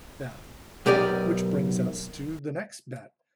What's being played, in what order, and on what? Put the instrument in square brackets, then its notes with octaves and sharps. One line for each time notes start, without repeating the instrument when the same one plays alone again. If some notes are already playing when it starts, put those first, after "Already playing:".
[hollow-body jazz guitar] B1 G4 A#4 D5 D#5